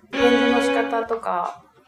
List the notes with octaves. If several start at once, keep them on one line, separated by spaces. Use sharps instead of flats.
C#4 B4